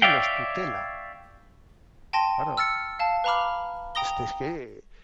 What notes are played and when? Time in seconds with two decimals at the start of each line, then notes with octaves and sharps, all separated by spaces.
0.02 C#5 D5 E5 F5 G5
2.13 G5 A5 C6 A#6 D#7
2.57 E6 F6 A6 C#7
2.99 F5 A5
3.24 B4 F5 A#5 B5 D6 F6
3.95 G5 A#5 D#6 A#6 G7